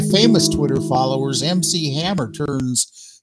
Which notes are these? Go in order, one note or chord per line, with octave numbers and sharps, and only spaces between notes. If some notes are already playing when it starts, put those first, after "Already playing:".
Already playing: D#3 G#3
F#4
E4
D#4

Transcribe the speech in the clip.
famous Twitter followers, MC Hammer, turns